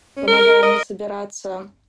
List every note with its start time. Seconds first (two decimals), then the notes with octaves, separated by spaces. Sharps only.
0.16 C#4
0.28 A#4
0.62 D#5